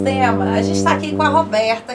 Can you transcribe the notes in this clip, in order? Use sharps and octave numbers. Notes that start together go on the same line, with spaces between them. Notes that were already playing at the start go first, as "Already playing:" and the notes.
Already playing: G2
G2